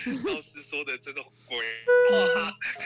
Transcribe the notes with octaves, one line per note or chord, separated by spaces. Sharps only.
B4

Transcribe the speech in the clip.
道士。是说的这种鬼话，